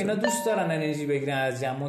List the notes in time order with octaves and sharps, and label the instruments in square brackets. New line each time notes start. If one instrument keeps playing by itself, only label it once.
[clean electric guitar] D5 A#5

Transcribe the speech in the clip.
اینا دوست دارن انرژی بگیرن از جمع.